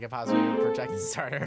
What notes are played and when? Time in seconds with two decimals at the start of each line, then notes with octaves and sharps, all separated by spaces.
0.25 G#3 A#3 C4 D#4
0.56 A4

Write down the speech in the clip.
could possibly be a projected starter.